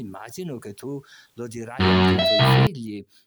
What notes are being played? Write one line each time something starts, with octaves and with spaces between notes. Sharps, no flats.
F#2
E5
C2